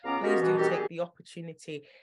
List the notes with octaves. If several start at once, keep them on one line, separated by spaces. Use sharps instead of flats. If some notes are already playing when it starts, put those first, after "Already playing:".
C#2 B3 C#4 F5 A#5 D6
G#3 B3 C#4 F#4 G4 A#4
B2 E3
D#3 G3 C4 F#4 G4 A4
G#4